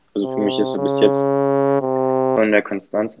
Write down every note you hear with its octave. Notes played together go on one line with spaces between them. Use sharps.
C3
C#3
C3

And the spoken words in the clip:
Also für mich ist er bis jetzt von der Konstanz.